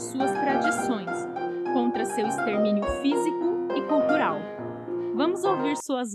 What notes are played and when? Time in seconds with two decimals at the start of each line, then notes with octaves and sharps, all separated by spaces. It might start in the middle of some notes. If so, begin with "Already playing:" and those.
Already playing: A#1
0.20 G3 G5
0.35 G#5
0.48 D#2 G5
0.64 F5
0.78 G3 G5
1.07 F2 F5
1.36 F3 G5
1.65 C2 G#5
1.94 G3 G5
2.09 G#5
2.24 C#2 G5
2.38 F5
2.53 G3 D#5
2.82 F2 C#5
3.11 F3 A#4
3.41 F2
3.70 G3 C5
3.89 D#5
4.00 G#1
4.09 F5
4.29 G#3
4.58 A#1
4.88 F3
5.16 G#1
5.45 D#3 C5
5.59 A#4